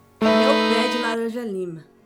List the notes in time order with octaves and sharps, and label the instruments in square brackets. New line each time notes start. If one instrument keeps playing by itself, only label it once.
[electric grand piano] A3 E5 [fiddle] D#4 B4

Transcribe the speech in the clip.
Meu Pé de Laranja Lima.